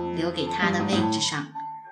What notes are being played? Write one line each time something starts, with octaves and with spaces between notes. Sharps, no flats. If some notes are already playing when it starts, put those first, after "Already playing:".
Already playing: F2
G2
G#2
G#2
A2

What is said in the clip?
留给他的位置上。